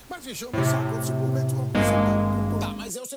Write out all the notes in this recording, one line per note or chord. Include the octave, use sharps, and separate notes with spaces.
A2 C3
G#1 G2 G#3 A#3